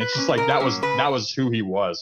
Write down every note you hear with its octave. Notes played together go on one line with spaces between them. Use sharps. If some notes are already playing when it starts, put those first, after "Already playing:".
Already playing: B4
A#3 C#4
C#3 A#4
F#3 A#3 C#4
C#3 B4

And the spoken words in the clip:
It's just like that was that was who he was.